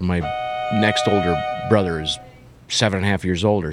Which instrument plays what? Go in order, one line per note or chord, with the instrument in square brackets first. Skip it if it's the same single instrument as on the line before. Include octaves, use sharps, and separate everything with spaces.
[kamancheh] D#5 F#5